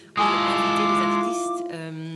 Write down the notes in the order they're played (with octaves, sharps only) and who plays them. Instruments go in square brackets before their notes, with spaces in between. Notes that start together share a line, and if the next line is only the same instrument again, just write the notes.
[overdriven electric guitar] G#3 A4 [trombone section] E4 F4 [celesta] G#5 D#6 [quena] D6